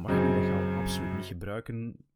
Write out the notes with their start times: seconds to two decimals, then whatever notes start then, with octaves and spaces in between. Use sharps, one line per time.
0.08 F#2 C#3 C4 D#4